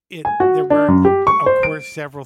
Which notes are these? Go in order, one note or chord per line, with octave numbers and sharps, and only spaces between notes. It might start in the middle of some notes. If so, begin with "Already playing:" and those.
G#5
F#4
D4
F#2
G4
C#6
C5
D7